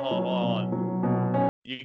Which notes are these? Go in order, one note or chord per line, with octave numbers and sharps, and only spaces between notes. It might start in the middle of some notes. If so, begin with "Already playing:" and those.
Already playing: C#4
F#3
B2
F#3
B2
C#4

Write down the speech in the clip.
hold on, hold on. You